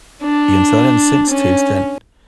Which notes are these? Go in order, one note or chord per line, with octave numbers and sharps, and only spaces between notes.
D4
C#4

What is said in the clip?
I en sådan sinds tilstand